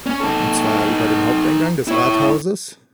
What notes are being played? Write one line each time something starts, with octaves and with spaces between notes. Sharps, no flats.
C#4
D#4 A4
E4 C#5